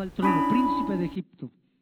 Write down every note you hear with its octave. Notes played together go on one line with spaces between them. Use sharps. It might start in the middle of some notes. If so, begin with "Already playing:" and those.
C#4 D4 E4 B5